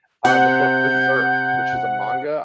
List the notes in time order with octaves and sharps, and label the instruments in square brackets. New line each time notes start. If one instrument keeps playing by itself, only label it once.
[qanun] C3 [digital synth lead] F#5 [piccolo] G6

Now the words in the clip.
uh, the book Berserk, which is a manga.